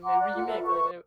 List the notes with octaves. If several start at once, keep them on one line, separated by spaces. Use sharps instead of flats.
F#5 A#5 C6 D6
D5 F#6
F4 F#5
A4 B4 E5
B4 C#6